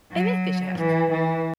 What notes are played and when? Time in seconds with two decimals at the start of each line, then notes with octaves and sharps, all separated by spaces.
0.12 F#3
0.78 E3
1.11 E3